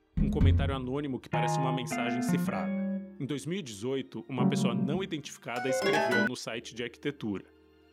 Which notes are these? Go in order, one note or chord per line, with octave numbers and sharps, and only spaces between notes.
D2 G#3
F2
D#3
D#3 F4 D#5 G#5 A#5
A3 B3 F5
F3
G3 C#5
C#3 F#3 G3 A3
F#5
C5
G3 E4 G4 C#5 C6
A3 D#5 G#5
G#3 A#3 D4 B5 F#6